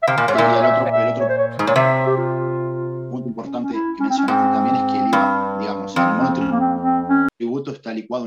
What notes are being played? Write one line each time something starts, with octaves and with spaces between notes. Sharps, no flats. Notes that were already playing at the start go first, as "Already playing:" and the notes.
E5
C3 F5
A#2
G#2 C#5
A#2 E5
C#5
E5
E5
C#5
C5
C#5
G#2
A#2 C#5
C3 E5
G4
F4
C#4
C#4
E4
C#4
C4
C#4
G#2 C4
G2
F2 C4
C4
C#4
A#3
C4
C4
C#4